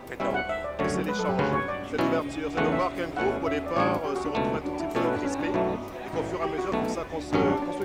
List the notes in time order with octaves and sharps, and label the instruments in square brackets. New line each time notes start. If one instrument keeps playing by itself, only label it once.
[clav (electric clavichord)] B2 G3 C#4 E4 [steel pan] E5
[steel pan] F#5
E5
D5
[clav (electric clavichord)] F#2 D3 A3 [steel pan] C#5
[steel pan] B4
A4
G4
[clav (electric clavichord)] D2 C#3 F#3 C#4 [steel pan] B4
[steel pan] C#5
D5
[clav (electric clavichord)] B2 F#3 C#4 E4
[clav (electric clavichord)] E2 C#3 E3 A3 C#4 [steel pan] F#5
[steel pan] E5
[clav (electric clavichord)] B2 A3 C#4 E4 [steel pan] F#5
[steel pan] E5
D5
[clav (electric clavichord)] A1 A2 G3 D4 [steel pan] C#5
[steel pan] G4
F#4
D4
[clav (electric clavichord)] C#2 B2 A3
[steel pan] D4
E4
[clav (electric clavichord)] B2 A3 C#4 [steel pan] A4
[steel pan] B4
D4
C#4
D4
[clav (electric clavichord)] B1 B2 F#3 A3 [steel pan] E4
[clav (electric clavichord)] A1 A2 E3
[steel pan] G4
F#4
[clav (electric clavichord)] B1 B2 A3
[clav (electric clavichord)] A1 G2 F#3 C#4 [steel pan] D4
[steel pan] D4
D4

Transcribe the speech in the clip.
prêt à oublier. C'est l'échange, c'est l'ouverture, c'est de voir qu'un groupe au départ euh, se retrouve un tout petit peu crispé et qu'au fur et à mesure comme ça qu'on se, qu'on se